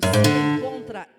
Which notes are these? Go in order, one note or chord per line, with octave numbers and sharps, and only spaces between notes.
F#2
G#2
D3